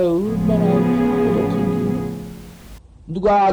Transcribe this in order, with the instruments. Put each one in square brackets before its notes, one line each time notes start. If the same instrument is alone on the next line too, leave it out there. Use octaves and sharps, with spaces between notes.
[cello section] A2 C#3 F3 B3 G#4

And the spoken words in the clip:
얼마나 고독한 길이냐? 누가